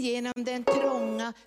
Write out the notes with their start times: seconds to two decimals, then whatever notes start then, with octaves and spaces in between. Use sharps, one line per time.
0.67 C#5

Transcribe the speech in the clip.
genom den trånga